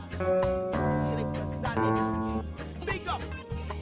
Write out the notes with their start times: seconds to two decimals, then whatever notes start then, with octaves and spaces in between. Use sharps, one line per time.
0.20 F#3
0.73 D2
1.77 A2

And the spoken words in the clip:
Selector Zalim. Big up.